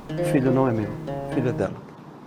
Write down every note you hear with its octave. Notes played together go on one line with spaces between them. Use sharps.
D#3
F3
D#3
F3
D#3
C#3
D#3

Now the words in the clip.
filho não é meu, filho é dela.